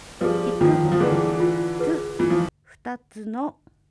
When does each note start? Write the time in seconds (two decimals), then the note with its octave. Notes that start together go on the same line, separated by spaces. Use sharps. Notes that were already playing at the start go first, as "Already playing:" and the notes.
0.21 F3 G3 G#4 B4
0.60 D#3 F3 F4
0.84 F#3
0.92 F3
1.00 D3 E3 G#4 B4
1.40 F4
1.79 G#4 B4
2.19 E3 F4
2.30 F3